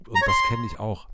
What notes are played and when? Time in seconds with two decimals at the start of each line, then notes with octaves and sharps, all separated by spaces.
0.15 A#5
0.22 C#5
0.28 C6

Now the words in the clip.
Und das kenne ich auch.